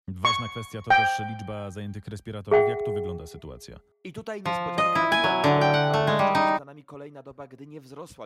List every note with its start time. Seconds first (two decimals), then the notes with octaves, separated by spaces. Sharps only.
0.25 C#6
0.90 G5
2.51 G#4 E5 F#5 G5
4.46 F3
4.78 D#5
4.95 E4
5.12 G#5
5.24 F#3
5.44 D3
5.61 G5
5.74 F#5
5.94 A3
6.07 G#3
6.19 G3
6.35 D#4